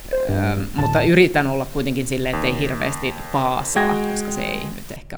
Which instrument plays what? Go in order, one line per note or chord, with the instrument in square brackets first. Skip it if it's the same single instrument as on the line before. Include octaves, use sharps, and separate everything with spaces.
[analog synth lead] C5
G2
[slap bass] D1 [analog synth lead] A5
[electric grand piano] D#2
G#3 F#4 G5 G#6 A#6